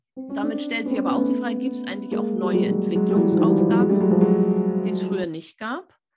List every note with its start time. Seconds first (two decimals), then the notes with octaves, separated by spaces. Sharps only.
0.16 C4
0.30 C#4
0.43 C4 D4
0.85 B3 C#4
0.91 C4
0.95 B3 C#4
1.06 B3 C#4
1.16 A3 B3
2.11 G#3 A#3
2.42 G3
2.53 F#3 G#3
2.96 F#3 G#3
3.11 G3
3.16 E3 F#3
3.32 E3
3.37 D#3 F3
3.47 F3 G3
3.58 F3 G3
3.69 E3 F#3
3.79 F#3 G#3
3.89 G3 A3
4.00 F#3 G#3
4.11 F3 G3
4.21 F#3 G#3